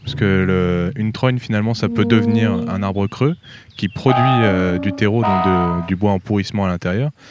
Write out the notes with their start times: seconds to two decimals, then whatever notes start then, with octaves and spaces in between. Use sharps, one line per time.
0.07 E2 A#2 C#3 B3
1.84 A#3
4.08 D#5 E5 G5 G#5 D#6
4.43 C#4 D5
5.22 D#5 E5 F#5 A#5 B5 D#6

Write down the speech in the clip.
Parce que une trogne, finalement, ça peut devenir un arbre creux qui produit du terreau, donc du bois en pourrissement à l'intérieur,